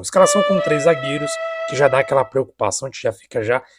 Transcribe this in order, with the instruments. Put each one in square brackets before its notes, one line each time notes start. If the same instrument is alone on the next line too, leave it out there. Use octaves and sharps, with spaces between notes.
[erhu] D5
E5